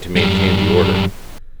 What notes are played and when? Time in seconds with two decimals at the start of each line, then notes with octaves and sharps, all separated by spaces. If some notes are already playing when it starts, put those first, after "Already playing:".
0.16 F#2 G3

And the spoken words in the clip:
to maintain the order.